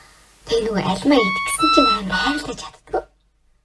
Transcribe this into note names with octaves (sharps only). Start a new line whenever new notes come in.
C#6
E6
F#6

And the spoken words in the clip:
Тэг нөгөө альмаа идэх гэсэн чинь амар хайрлаж чаддгүй.